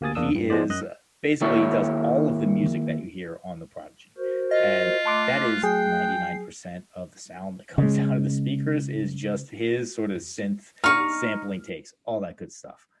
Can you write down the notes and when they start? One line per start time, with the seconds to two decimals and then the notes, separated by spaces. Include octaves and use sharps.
0.01 D2 A#3 G4 G#5 D#6 A6
0.15 E2 A#3 D4 D#6 E6
0.35 G2
0.50 F3 G#3 B3 C5 D5
0.69 F#2 D#5 F#6
1.41 D#2 G#3 E4 C#5
4.18 F#4 A#4 C5
4.51 F4 D#5
5.06 A3 A5 C6 D6 F#6
5.63 F#3 G#4 G5 C7
7.78 C#3 G#3
10.84 D#4 C#6 F6